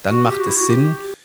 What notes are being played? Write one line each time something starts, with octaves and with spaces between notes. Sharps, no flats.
F#4
G4
F#4
E4
F#4
G4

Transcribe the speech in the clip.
Dann macht es Sinn,